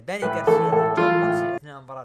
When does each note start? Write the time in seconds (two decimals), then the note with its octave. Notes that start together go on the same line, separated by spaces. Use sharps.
0.22 A2 B4
0.47 E3 A3 A4
0.72 A2 A4
0.97 E3 A3 F4
1.22 A2